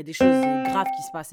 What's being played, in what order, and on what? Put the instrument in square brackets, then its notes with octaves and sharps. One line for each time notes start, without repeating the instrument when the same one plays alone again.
[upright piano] C4 [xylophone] C5
[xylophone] G5
G5
G5